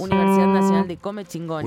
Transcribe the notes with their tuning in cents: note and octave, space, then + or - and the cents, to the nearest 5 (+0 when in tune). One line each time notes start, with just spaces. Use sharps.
G3 -15